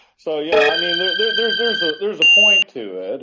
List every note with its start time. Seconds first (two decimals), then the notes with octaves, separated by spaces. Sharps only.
0.52 A4 D#5 G#5
0.70 G6
2.22 F7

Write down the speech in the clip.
so you know, I mean, there, there there there's a there's a point to it,